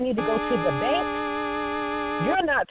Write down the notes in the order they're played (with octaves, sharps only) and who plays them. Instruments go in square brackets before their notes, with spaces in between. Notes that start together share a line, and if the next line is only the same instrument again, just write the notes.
[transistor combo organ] D4 G#4